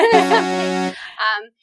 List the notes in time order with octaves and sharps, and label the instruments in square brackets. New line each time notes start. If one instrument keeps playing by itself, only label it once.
[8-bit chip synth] F#3 C#4 F#4